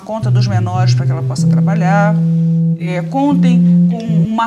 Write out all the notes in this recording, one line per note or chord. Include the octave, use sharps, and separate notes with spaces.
B2
A2
B2
C3
E3
F3
E3